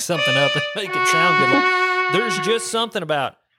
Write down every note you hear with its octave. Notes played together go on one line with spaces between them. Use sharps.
D5 D#6
F#4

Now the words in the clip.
something up and make it sound good. Like, there's just something about